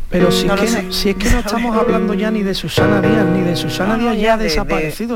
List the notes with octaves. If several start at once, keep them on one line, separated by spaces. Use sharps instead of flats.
F#3 A#3
A#3
B3
F#3 A#3
B2 D#3
B2 D#3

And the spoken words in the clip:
Pero si, que si es que no estamos hablando ya ni de Susana Díaz, ni de Susana Díaz ya, ha desaparecido.